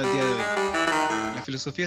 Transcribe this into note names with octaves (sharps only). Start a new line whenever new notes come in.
G3
G3
G#3
G3
E3
E3
D#3
A2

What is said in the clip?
del día de hoy, la filosofía